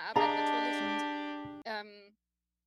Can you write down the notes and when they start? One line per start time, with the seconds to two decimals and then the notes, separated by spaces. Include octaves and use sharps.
0.16 D4 G4 G#4 D#5 F5 A5 A#5